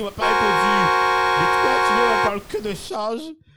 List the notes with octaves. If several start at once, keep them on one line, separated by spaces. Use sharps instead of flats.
F#4 A#4 C5 G#5 C#6